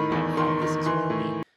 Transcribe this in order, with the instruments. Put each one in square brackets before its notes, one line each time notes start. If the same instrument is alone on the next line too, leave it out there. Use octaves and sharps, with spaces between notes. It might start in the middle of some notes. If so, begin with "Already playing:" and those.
Already playing: [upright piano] A2 D#3 B5
E2
D#3 C6
D#3
E3 C6
A2